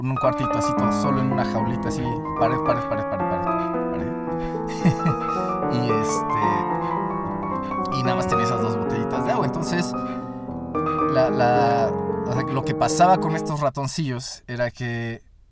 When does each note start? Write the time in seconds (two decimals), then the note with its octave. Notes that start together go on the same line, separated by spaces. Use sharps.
0.16 D#6
0.23 D4 D6
0.43 D#6
0.50 D4
0.64 D6
0.77 G#2
0.84 D6
1.04 C4 C#6
1.31 F4 B5
1.58 E3 A#5
1.85 D#3
2.05 A#5
2.12 D#3
2.25 C6
2.36 D#3 D6
2.46 C#6
2.66 C#4 D6
2.93 C#4
3.20 F3
3.46 E4 D#6
3.74 B3
4.01 B3
4.27 E3
4.54 A3
4.81 E3
4.99 E6
5.08 A#3 D#6
5.21 E6
5.28 D#6
5.36 F#3
5.49 D6
5.62 D3
5.89 A3 D6
6.09 C#6
6.16 A3
6.30 C6
6.42 F3 A#5
6.50 B5
6.70 E3 A#5
6.81 C6
6.90 B5
6.97 G3
7.11 C#6
7.24 G2
7.30 B5
7.43 C#6
7.51 C4 C6
7.71 C#6
7.78 F#3
7.92 D6
8.05 F#3
8.31 A#3 D#6
8.59 A#3
8.85 C#3
9.13 B2
9.40 G3
9.67 B2
9.94 C4 D#6
10.21 B2
10.48 E2
10.75 D#3 D6
10.86 D#6
10.98 D#3 D6
11.28 G#3
11.55 C#3
11.82 F#2
12.09 A3
12.36 D#3 C#6
12.63 D#3
12.90 D#3
13.16 G#3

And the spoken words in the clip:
en un cuartito así todo solo, en una jaulita así, pared, pared, pared, pared, pared, pared, pared. y este, y nada más tenía esas dos botellitas de agua. Entonces, la, la, o sea, lo que pasaba con estos ratoncillos era que